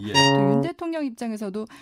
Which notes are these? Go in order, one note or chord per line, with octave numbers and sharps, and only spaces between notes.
C#3 A#5